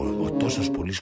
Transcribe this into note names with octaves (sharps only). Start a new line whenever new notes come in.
G#2
D#3
C#3
C3
C#3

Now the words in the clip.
ο τόσος πολλής